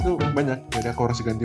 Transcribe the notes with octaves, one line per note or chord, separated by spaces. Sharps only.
F#2 A2 D3 A4